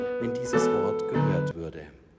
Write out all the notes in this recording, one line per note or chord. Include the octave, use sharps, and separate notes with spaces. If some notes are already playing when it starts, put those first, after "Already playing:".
Already playing: B3
B3
B4
E3 G#3 B3 F#4 A4
D3 F#3 B3 D4 B4
B4